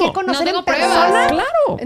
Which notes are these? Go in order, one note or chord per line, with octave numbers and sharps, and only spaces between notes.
A#3 F4 C5 G5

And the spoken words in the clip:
ni que conocer No tengo en pruebas. persona. Claro.